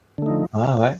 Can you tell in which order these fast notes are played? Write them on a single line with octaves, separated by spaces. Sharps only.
D3 A3 D#4 F3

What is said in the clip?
Ah ouais.